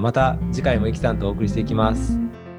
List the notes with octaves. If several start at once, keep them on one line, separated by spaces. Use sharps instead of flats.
C2 A#2 E3
F3
D2 D3 F3
G3
E3
A#1 A2 E3
F3
G1 G2 D3 G3
A3
C4
A#1 A2 A#3
C4
A#3